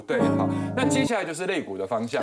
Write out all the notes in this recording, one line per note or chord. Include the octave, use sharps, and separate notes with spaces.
G#1 G#2 F#3 C#4
G#1 C#3 D4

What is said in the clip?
对，好，那接下来就是肋骨的方向。